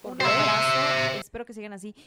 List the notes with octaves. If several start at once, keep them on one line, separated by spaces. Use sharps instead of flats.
C5 E5